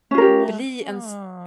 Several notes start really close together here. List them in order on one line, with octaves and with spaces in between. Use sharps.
C#4 F4 A#4 G4